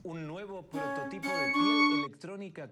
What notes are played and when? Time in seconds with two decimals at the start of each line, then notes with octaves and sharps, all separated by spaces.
0.73 C#4
1.23 C#4 C#7
1.53 D4 C#6